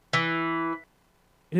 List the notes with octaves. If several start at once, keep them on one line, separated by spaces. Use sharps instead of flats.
E3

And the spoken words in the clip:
It